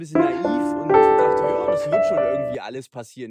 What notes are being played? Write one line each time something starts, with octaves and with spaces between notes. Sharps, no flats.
E4
F4
D4
G4
A4
B4
D5
D5
E5
D5